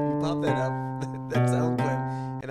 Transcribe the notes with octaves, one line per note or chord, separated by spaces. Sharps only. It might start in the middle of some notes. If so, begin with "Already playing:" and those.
Already playing: D3
C3
B2
C3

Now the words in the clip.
you popped that up that sound clip and